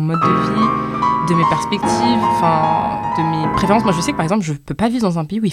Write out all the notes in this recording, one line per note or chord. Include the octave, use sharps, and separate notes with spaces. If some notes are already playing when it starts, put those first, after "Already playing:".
E6
D2 C3 D#3 C#6 D#6
C#6
C6 D6
D6
B5 C#6
C#6
A#5 C6
A#1 G#2 F3 A3 G#5 A#5
G#5 A#5
A#5 C6
A5 B5
G#5 A#5
A#5
B5
G#5 A#5
C#2 C3 D#3 B5
C6
A5 B5
B5 C#6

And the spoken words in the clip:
mode de vie de mes perspectives, enfin de mes préférences. Moi, je sais que par exemple, je peux pas vivre dans un pays où il